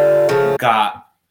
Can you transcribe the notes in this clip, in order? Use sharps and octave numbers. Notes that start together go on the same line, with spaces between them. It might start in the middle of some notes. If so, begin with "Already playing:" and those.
Already playing: D3 G3 F4 A4
C#3 F3 A3